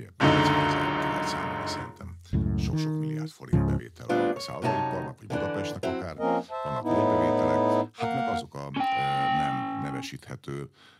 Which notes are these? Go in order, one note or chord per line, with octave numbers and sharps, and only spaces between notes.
F#1 C#2 F#2 D3 D#4
C#2 F#2 A2
D#3
C#2 G#2 C#3 F3
D2 G3 B3 C4 D4 F4
C#5
F#2 C3 D#4 F#4 C#5 A5
D3 E3 D4
F#3 C4 E4
F3 A#3 C4 C#4 A#4 D#5
C5 E5 A5
A2 B3 D#4 E4
A#3 A#4 F5 F#5
C#4 G5